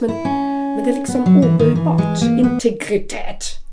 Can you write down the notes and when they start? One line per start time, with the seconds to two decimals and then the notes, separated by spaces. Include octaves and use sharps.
0.08 E4
0.25 C#4
1.08 B3
1.26 F#3
1.42 E3
1.59 D#3
1.76 E3
1.98 G#3
2.21 A#3
2.43 B3